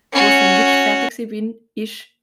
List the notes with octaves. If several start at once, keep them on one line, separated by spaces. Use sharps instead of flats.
C#4 F#4